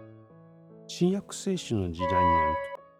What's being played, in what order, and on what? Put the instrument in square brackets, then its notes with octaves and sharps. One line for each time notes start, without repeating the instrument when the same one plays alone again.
[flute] C#5 [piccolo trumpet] B5